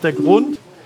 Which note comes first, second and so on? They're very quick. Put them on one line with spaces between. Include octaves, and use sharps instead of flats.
F#4 D4 D#4